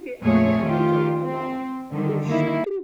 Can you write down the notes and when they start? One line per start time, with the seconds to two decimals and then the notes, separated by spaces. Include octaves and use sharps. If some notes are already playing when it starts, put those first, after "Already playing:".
0.22 F2 A#2 A3 G#4 C#5
0.64 D#3 F4 G4
1.22 C4
1.91 D3 D#3 G3
2.26 D#3 A#3 E4